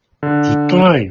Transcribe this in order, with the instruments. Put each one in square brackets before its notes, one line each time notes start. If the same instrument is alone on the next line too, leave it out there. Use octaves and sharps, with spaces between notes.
[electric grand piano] D3